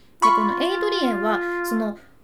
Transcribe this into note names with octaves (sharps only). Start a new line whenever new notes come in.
F4 B5 C#6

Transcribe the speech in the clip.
でこのエイドリエンはその